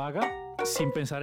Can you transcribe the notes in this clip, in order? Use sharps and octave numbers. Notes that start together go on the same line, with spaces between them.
G4 F#5 A#5
F#4 A#4
B4 C5